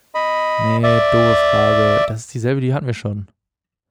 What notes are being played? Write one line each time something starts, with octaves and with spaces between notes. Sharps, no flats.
D#5 B5
D5 E5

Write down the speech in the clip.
Nee, doofe Frage. Das ist dieselbe, die hatten wir schon.